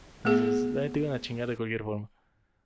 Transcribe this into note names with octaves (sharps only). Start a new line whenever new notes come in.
A3 B3 G#4